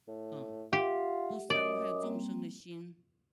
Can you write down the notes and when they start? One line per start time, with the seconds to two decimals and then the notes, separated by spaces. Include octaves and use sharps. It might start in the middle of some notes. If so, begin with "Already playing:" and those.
0.08 A2
0.73 F4 G4 E5 F#5
1.50 F#2 D5 D#5 D6 D#6
2.02 G3 A#3 C4